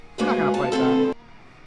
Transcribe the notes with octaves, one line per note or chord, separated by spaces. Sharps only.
G#3 A#3 F#4 G#4 B4 C5
D#4 A5
D3 B3 C4 A4